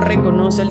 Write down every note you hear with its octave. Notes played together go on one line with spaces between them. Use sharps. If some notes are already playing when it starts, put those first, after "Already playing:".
Already playing: F2 A#5
C3 F3 G#3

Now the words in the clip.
reconoce el